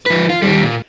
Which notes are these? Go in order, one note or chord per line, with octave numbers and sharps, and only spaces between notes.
F3 B4
F4
D#2 G3
A#2